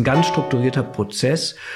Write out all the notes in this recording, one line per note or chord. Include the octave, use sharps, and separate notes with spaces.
F#4 C#5 D#5 A5